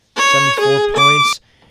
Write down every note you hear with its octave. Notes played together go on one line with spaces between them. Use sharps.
C#5
G#4
D6